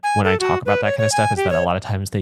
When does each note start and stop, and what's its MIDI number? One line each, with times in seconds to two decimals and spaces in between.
0.03 0.22 80
0.24 0.38 69
0.40 0.58 66
0.66 0.81 71
0.84 0.98 73
0.98 1.10 73
1.12 1.33 80
1.37 1.48 67
1.50 1.64 73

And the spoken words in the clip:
when I talk about that kind of stuff is that a lot of times they